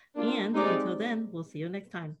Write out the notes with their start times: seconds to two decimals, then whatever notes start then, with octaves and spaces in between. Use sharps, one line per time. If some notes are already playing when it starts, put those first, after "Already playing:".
0.16 A#3 D4 F4
0.55 G#3 C4 D#4 G4 D5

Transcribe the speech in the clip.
And until then, we'll see you next time.